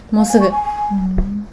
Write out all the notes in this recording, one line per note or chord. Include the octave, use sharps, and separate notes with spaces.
F5
G#5
C#6
G#5
G#5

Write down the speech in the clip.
もうすぐ。うん。